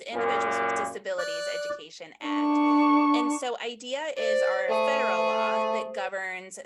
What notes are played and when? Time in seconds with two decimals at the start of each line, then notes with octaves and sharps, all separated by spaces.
0.13 F#2 A#2
1.18 D5 F#6
2.27 D4 C#6
4.17 C5 D5
4.69 A3 G#4